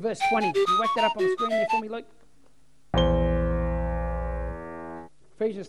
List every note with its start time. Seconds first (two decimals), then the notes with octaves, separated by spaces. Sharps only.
0.20 G5
0.40 G#5
0.54 G4
0.66 D#6
0.84 C#6
0.97 A#5
1.19 F#4
1.38 D#6
1.50 E5
1.69 A5
2.94 A#1 E2 C5 G7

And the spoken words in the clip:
verse 20. Can you whack that up on the screen there for me, Luke? Ephesians